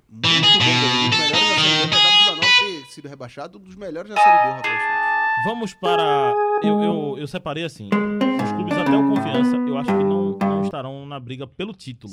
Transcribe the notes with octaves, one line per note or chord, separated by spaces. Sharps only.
E3
G#4
B2
A4
D#4
D#3
G#4
B4
A4 D#5 G#5 A#5
D4 G#4 A5
G#4
G#3
G#3
C4
G#2
D4
C#3
A2
B3
G2
G2